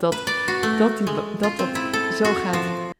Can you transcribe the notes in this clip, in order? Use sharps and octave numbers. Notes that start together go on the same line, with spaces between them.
B4
D5
F#4
A3
G#3
F4
C4
E4
A4
F#4
F3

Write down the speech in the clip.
dat dat, die, dat, dat zo gaat.